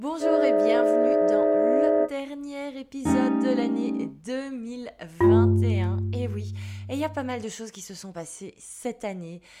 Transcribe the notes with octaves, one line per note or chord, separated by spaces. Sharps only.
D#4 G#4 C5 D5 E5
G3 A3 C#4 D#4
G2 A3 F4